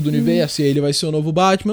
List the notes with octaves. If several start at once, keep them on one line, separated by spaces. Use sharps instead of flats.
A#3